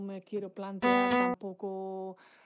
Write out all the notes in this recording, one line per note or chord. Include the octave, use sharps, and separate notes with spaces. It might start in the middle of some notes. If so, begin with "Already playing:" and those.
B3